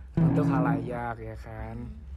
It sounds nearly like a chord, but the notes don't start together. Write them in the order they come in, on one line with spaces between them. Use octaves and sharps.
E3 D#3 B2 C#4